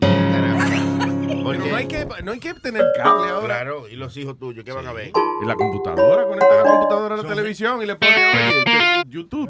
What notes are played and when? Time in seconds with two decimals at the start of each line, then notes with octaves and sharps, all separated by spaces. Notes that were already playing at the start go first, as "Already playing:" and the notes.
0.02 G#2 C#3 F3 F#3 C#4
2.79 B4 C#5 D5
3.05 D4 G#4 E5 B5 D6 D#6
5.14 D#4 F4 G#4 A#4 A5 C6
5.59 G4 F#5
5.97 E4 C#5 B5
6.41 C#5 F#5 A#5 C6
6.65 D4 D#4 D5 D#5 C6
8.02 A3
8.17 F#4
8.34 A#2
8.50 D5
8.67 A#3
8.80 F4